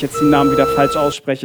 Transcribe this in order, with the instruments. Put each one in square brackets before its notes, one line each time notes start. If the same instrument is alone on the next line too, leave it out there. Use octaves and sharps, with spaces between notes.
[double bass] C2 [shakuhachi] A#4 [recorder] E6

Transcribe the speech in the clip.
jetzt die Namen wieder falsch ausspreche.